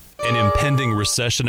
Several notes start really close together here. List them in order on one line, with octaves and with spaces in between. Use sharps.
D5 A#4 G#4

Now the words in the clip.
an impending recession?